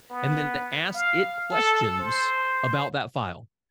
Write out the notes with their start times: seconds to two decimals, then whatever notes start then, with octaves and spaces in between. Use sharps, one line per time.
0.10 B3
0.95 F5
1.51 A4
2.00 C5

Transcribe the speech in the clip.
and then ask it questions about that file.